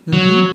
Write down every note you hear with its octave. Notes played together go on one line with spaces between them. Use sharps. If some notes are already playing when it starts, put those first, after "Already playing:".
F#3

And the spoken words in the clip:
Mhm.